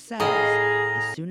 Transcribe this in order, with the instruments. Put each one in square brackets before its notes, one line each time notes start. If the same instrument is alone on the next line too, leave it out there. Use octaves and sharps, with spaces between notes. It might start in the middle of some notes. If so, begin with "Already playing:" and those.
[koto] A2 D#5 F5 [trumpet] G#4 [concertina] A#5